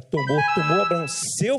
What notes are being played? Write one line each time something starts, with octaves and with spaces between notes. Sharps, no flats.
B5
G6
G#5
E6
E6